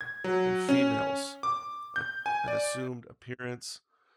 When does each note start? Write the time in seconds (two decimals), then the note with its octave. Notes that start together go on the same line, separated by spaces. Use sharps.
0.01 G#6
0.24 F#3
0.69 C#4
1.43 D6
1.96 G6
2.26 G#5
2.48 D5